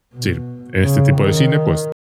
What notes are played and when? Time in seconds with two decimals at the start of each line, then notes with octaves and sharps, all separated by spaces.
0.14 B2
0.82 C#3
1.16 D#3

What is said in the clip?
es decir, este tipo de cine, pues,